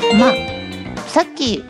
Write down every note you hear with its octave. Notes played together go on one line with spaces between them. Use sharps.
A#4
F5
C5
G5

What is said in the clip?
まあさっき